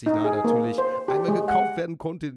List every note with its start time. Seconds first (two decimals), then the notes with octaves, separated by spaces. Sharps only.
0.06 D#4
0.25 G#4
0.44 A#3
0.78 C5
1.08 G4
1.28 G#3
1.48 F#5